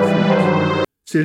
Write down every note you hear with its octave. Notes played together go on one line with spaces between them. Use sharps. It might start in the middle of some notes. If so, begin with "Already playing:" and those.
Already playing: G#2 E3 G3 B4
G2 D#3 F#3 C5